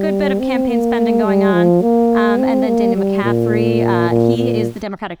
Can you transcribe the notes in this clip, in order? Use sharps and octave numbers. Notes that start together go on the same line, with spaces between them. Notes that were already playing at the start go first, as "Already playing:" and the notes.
Already playing: G3
C4
A#3
G3
F3
A#3
C4
A#3
G3
A#2
A#2
A#2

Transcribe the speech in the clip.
good bit of campaign spending going on. Um, and then Danny McCaffery, uh, he is the Democratic